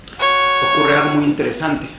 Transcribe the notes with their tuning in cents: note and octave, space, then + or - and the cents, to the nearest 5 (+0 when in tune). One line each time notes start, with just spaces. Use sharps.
F#4 +0 C#5 +0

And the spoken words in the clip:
ocurre algo muy interesante,